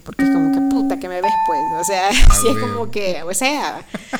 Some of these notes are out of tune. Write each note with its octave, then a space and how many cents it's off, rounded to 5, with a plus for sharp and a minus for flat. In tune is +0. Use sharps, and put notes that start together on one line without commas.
C#4 -15
A5 +10
D#6 -30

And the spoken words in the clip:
porque es como que puta que me ves pues. O sea, ah, sí es como que, o sea,